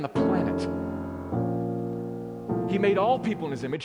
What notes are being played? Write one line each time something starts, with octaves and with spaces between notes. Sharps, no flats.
F1 F2 D#3 A3 C#4
A#1 A#2 F3 A#3 C#4
C2 A#2 F3 A3